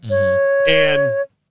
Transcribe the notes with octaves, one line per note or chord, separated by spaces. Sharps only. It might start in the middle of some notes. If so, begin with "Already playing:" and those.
C#5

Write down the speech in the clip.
Mm-hmm. And